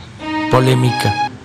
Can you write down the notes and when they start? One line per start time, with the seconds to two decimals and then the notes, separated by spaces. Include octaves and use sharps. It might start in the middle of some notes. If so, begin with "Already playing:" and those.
0.22 D#4
0.88 G#5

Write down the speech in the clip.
polémica